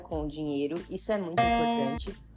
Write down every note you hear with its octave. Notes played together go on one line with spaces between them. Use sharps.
A#3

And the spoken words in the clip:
com o dinheiro? Isso é muito importante.